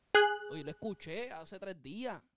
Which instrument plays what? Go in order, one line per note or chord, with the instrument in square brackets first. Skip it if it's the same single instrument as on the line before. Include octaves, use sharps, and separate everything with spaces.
[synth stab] G#4 F#6